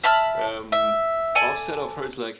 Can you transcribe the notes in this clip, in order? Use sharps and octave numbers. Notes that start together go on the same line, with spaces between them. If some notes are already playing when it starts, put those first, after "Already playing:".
E5 A5 B5 F6
E5
A4 D5 G#5